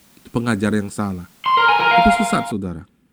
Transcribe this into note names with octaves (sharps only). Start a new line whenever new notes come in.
C6
A#4
G#5
A#4
F5